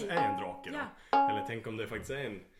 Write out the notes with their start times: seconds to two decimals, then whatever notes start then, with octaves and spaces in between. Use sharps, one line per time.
0.17 C#4
1.13 C#4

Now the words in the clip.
faktiskt är en drake då? Ja. Eller tänk om det faktiskt är en,